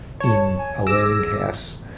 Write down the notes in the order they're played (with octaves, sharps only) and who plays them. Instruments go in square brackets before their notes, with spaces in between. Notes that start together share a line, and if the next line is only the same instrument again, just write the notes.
[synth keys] C#5 [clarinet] A5
[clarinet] G#5
[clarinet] G#4 [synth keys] D6 E6 A#6